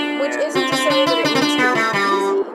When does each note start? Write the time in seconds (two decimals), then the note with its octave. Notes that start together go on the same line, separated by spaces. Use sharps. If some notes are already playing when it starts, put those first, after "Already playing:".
Already playing: D4
0.55 C4
0.72 C4
0.90 D4
1.07 E4
1.25 D4
1.35 C4
1.41 D4
1.58 B3
1.75 A3
1.93 G3